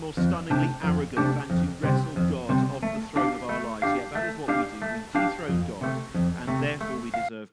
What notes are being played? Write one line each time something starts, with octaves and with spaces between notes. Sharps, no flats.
F2
C3 A3 D4 G4
F2
C3 A3 D4 G4
F2
C3 G3 C4
F2
C3 G3 C4
A3
D4 G4 F5
A3
D4 G4 F5
A3
D4 G4 F5
A3
D4 G4 F5
F2
C3 A3
F2
C3 A3
A3
F5